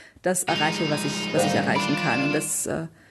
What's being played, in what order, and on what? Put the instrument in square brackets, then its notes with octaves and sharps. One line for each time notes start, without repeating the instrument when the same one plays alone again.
[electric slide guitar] F3 G3 G#3 [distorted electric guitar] D#4
[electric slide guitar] A2 D3 [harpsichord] D#3 G3 [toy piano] C5 F5 F#5
[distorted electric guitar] D4 D5 [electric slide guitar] F4 [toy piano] B5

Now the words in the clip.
das erreiche, was ich, was ich erreichen kann. Und das äh,